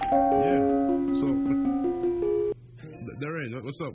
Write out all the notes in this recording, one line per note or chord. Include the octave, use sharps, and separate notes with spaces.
G5
C#4 C#5 F5
G#4
C#4
C#4
F4
C#4
C#4
C#4
C4
F4
F4
G#4